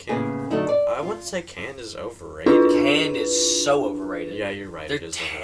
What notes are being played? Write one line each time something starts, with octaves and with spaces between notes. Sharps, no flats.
A2 C#3 A#3 B3 G#4
D3 F#3 A3 D#4 E4
D5
F4
D4 E4 F4 G#4 B4